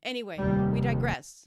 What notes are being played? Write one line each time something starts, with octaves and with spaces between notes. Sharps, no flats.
F1 D#2 G3